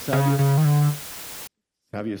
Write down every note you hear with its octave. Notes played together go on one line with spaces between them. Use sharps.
C#3
C#3
D#3
D3